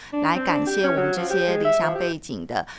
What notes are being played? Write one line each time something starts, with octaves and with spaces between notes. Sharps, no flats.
D4
C4
D4
G4
C#4
F#3
F3
G4
G#3
E5
F3
G4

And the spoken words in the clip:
来感谢我们这些离乡背景的